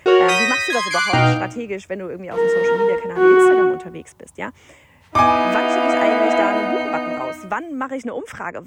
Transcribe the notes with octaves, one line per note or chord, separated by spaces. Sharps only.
F#4 A#4 C#5
D#6 G6 A#6 B6 D#7
C6 G#6
D6 F#6 C7 D7
B2 D#4 F5 G5
A#4
F#4
B3 D#4 E4 F5 G#5 D6